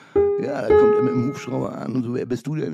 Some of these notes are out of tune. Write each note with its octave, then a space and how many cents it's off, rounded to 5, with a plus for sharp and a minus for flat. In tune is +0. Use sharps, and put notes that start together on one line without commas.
G#4 -45
G#4 +20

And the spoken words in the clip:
Ja, da kommt er mit dem Hubschrauber an und so, wer bist du denn?